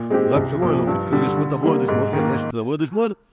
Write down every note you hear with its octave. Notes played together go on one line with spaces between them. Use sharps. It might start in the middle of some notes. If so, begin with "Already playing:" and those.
Already playing: A#2
G#3 C4 G4
C2
A#2 F3
G2
D3 G3
D3
G3 A#3
G#2
D#3
A#3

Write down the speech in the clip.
רק שמואל, לא, כדי יש את אבו עד שמואל, כן, יש את אבו עד שמואל,